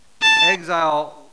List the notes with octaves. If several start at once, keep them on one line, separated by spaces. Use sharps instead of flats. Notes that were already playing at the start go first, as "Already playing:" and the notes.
A5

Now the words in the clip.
exile